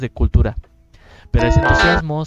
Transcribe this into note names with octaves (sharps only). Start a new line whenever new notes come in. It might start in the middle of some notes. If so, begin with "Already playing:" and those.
E4 E5 A#5
D2 B2 G5
G2 G3 A3 F#6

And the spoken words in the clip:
de cultura. Pero ese entusiasmo